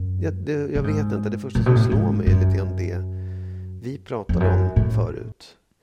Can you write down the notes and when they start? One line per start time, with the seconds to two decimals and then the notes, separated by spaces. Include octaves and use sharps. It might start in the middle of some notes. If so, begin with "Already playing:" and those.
Already playing: F#2
0.75 A2
0.84 G#2
1.55 A2
1.66 B2
1.76 A2
1.92 G#2
2.27 F#2
4.29 F2
4.40 F#2
4.76 A2